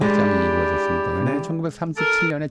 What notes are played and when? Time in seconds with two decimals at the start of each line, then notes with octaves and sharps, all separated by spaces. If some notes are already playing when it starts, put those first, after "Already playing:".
0.01 G#3 D4 E4 G4
1.97 A4 A#4